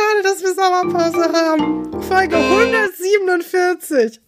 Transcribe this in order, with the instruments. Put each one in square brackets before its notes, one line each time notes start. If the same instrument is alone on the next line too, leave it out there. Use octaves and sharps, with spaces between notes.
[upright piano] G#2 D#3 F3 [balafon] F4
[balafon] F4 [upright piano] G#4 D#5 G5
[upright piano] B1 A#4 D6 [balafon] D#4 A5
[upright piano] E1 F4 G4
[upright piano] E1 G6 [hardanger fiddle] C4 C5 [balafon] G#4 D5 E5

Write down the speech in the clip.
schade, dass wir Sommerpause haben. Folge 147.